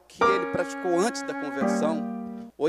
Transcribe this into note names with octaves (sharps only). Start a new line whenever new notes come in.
C#4 A#4 D6
G3 A#3 G4 D5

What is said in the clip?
que ele praticou antes da conversão, ou